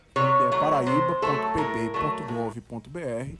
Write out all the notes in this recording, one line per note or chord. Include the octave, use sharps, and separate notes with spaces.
C3 C#5
F#3 A3
C3 C5
F#3 A3 A4
A2 A#4
F#3 A3
A2